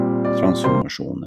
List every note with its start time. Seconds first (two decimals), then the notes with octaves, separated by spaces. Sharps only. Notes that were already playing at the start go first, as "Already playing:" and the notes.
Already playing: A#2 G3 C4
0.25 D5
0.64 C3 G3 A#3 C5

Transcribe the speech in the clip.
transformasjon,